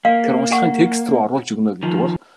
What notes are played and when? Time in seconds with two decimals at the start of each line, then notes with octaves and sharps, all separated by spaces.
0.05 A#3 F5
0.52 F#5 C#6
1.83 D#3 F3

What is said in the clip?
Тэгэхээр уншлагын текст руу оруулж өгнө гэдэг бол